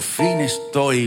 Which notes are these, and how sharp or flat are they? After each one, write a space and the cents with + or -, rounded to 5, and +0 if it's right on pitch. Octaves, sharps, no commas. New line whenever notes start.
A#4 +0 E5 +0 A5 +0